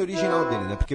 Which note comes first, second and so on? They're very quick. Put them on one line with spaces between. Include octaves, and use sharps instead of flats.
E4 B4 F#4 C4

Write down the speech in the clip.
original dele, né? porque